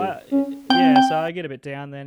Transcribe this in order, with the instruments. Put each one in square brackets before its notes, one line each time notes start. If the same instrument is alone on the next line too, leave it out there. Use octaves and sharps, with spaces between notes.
[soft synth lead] C#4
[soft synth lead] C4 [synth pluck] G5
[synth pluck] G5